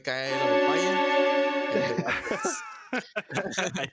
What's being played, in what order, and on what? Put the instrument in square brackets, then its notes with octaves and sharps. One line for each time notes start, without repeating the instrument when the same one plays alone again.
[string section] C#4 D4 F#4 C#5 A5